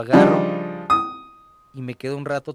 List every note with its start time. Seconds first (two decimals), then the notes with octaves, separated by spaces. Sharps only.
0.13 C#3 F3 G3 D4 D#4
0.90 D#6